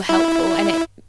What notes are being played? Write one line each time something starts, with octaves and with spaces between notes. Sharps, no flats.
E4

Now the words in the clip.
helpful and it